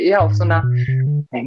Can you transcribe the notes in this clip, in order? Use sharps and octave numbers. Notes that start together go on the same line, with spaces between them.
G#2
B2
C3
D3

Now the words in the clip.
eher auf so einer, nennen